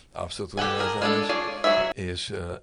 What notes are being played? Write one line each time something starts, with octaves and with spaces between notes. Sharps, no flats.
G4 A4 F#5 G#5
G#4 A#4
G#3 D4 A4
F4 G#4 C#5 D5
F#3 F#4 G#4 E5